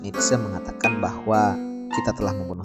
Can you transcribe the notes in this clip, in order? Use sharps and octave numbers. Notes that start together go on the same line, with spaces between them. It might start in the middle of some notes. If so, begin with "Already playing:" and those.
A3 C4 C#4 G4 F#6
A#2 A#3 D#7
B3
A5 A#5 C6
C4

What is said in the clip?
Nietzsche mengatakan bahwa kita telah membunuh